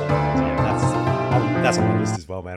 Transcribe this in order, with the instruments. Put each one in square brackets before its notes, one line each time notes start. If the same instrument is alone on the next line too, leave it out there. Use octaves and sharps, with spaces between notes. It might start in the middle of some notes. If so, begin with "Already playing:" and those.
Already playing: [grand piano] D3 [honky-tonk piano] D4 F4 C5 E5
[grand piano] D2 [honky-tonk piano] B4 D5
[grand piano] C4
[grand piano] B1 [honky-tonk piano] A4 C5
[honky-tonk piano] F4 A4
[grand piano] B1 [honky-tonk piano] A4 C5
[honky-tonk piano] F4 A4
[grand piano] B1 [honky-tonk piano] E4 G4
[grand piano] B1 [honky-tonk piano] D4 F4
[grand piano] F3
A2